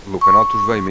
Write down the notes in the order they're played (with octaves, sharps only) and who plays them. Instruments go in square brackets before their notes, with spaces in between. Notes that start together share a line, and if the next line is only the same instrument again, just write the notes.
[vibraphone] C#6